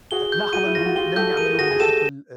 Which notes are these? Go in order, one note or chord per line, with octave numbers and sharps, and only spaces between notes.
F#4 G#4 G7
G6
F#4 G#4 D#7
E4
F4 A#6
F#4
F4 G4 G7
G4 A4 G6
G#4 A#4 D#7
F#4 G#4 A#6
G#4
G4 A4 E7